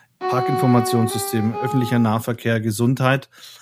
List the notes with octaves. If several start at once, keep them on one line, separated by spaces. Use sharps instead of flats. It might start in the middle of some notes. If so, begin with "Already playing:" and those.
F#4
G4
G#4